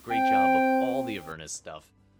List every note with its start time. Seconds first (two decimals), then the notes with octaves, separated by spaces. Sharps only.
0.11 C4 G5